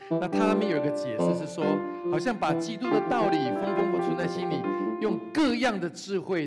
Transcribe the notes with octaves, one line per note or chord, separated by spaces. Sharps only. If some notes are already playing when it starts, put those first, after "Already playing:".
Already playing: G4
E3
G2 G4
F4
D4
D4
F2
G2 F4
F3
E3
F4
D3 G4
E3 F4
G4
E3
G4
G2 D4
E4
F4
F2 F4
F2
G4
E2
F2 F4
F2
G4
F2
G2 F4
G2
A2
A2